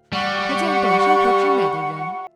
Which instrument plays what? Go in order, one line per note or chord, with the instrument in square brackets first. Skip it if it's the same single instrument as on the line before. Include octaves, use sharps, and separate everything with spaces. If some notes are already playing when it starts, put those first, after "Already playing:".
[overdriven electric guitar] G3 [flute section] F#5 C#6